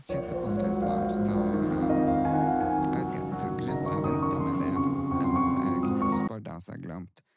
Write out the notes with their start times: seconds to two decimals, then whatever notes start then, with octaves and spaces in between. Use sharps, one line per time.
0.09 A#1 C#5
0.28 A#1
0.34 C5
0.46 G#2
0.57 C#5
0.64 F#3
0.81 A#1 F5
0.99 A#1
1.17 G#2
1.35 A#1
1.53 D#3
1.71 F2
1.82 F5
1.89 D#3 D#5
2.07 F2 F5
2.24 D#3 G#5
2.33 F#5
2.40 F5
2.43 D#3 F#5
2.61 F2 G#5
2.78 F#3
2.97 F#3
3.14 F#1
3.32 F#3
3.50 D#3
3.68 F#1 A#5
3.86 D#3 C#6
4.04 F#2 D#6
4.22 F#2 C#6
4.40 C#3 C6
4.57 F2
4.75 C#3 C#6
4.93 F2
5.11 F2 C#6
5.24 F2 C6
5.36 C#6
5.47 F#3
5.66 F2
5.83 G#2 D#6
6.01 G#1 C#6
6.12 A#5